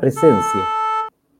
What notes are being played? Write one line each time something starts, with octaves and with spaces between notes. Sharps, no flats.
A4